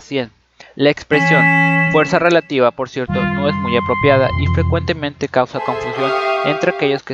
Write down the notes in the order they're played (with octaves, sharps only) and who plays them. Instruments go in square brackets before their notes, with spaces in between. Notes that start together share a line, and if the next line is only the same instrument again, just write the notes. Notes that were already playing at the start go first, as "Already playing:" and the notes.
[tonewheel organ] E3 [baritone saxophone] C#4
[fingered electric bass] F#2 D#3 G3 [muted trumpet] F4
[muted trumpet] C6
[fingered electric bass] A#2 C#3
F2 C3 E3
[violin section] G#4 A4 C5 E5 C6
G4 E5 F5 C#6 D#6 F6
G4 F5